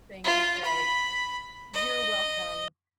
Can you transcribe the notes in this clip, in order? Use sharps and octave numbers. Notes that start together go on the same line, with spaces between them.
F4
B5
D#5